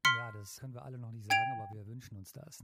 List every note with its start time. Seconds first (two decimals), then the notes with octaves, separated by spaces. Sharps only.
0.05 C6 F6 B6 C#7
1.30 G5 G#6 D7 F7